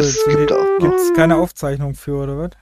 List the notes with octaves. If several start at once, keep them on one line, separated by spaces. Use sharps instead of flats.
A4
G4
F4
F#4
F4
E4